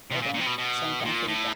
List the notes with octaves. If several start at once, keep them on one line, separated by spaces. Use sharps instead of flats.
C3
B2
A#2
A#2
C3
B2
B2
A2
A#2
A2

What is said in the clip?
och de som kanske inte